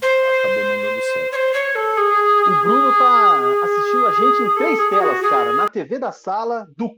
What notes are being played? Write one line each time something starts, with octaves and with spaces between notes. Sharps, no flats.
C5
C#5
C5
C#5
A4
G#4
A4
G#4
G#4
F#4
G#4